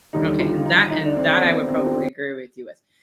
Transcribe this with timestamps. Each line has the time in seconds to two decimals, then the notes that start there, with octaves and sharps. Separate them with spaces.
0.13 D#2 D3 G3 D#4
0.39 F4
0.65 D#4
0.90 D#4
1.05 D4
1.17 C4
1.42 B3
1.68 C4
1.77 G4
1.86 F4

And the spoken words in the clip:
Okay, and that and that I would probably agree with you with.